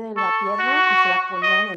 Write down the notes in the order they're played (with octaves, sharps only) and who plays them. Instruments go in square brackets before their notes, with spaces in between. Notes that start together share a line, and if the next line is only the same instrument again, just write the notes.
[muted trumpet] A4 [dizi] C#6
[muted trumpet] F#4
D#5